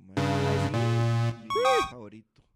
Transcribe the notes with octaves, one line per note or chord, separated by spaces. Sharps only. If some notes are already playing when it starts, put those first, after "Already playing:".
G2 C#3
A#2
C#6
G5 C#6 D#6